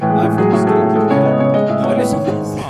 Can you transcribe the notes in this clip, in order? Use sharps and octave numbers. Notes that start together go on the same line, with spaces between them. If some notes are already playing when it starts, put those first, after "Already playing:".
Already playing: A2 E3 B4
G#3
A2
F#3 G#4
A2
A3 G#4
A2
G#3 A4
C#3 C#5
B3 D#5
C#3 C#5
G#3 D#5
A2 E5
B3 C#5
A2 B4
D#3 C#5
G#2
G#3